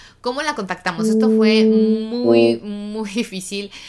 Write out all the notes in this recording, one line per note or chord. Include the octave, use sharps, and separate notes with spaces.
A3
A#2